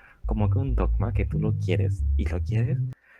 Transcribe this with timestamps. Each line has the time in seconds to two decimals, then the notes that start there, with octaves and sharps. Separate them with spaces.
0.24 G#1
0.40 G2
0.68 A1
1.00 G#2
1.15 C2
1.32 D#3
1.48 G#2
1.76 G2
1.99 C#2
2.25 E2
2.49 A#2
2.67 C3